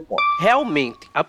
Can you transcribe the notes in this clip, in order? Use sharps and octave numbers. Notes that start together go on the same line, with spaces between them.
D6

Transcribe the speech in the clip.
ponto. Realmente, a,